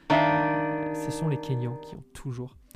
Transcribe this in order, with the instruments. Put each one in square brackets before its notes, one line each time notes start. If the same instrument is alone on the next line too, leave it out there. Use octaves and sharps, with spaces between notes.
[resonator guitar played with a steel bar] D#3 D4 E5 F5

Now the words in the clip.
euh, ce sont les Kenyans qui ont toujours